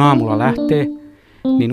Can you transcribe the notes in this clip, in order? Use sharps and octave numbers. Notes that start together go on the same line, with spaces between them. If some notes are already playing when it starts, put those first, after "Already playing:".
D4
E4
D4
A#3
D4
C4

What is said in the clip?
aamulla lähtee, niin